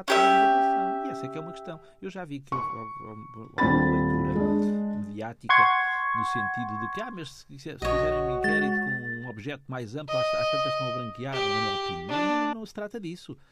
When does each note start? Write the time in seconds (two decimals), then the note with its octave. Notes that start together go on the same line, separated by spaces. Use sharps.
0.08 C#4 G4 E5
2.52 C#6
3.58 D#1 C4 D4 B5 A6
4.35 G#3 D4
5.49 F#5 C6 C#6 G#6
7.82 A#1 F#4 C#5 D#5
8.44 G#3 A6
10.09 D#5
11.33 G4
12.09 D4